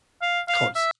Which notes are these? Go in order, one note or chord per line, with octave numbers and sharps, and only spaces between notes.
F5
F5
E5